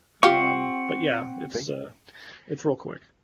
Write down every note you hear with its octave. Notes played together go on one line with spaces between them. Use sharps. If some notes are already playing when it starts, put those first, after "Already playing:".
C4 F4 G4 F#5 C#6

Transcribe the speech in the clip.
Um, but yeah, it's uh, it's real quick.